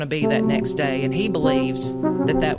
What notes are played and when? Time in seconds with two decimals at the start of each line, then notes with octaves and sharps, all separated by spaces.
0.21 C3 A3
0.41 F#3
0.61 C3
0.82 C4
1.02 C3
1.22 F#3
1.42 C3 C4
1.63 C4
1.83 C3
2.03 F#3 D#4
2.19 C#4
2.23 C3
2.34 C4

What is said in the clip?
to be that next day. And he believes that that